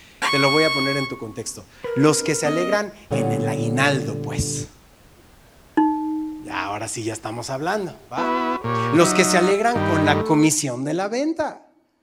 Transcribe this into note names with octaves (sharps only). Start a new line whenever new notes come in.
C#6
A#4 B4
B3 C#4 D#5
A#2 D3 G3 B3 C#5 F#5
D#4
B3 E4 F#4 B4
A#2 G4 C#5
F#3 D#4 E5
G2 D#3 G5 B5
A3